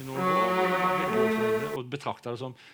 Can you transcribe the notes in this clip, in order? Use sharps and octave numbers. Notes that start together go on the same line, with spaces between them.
F#3
A3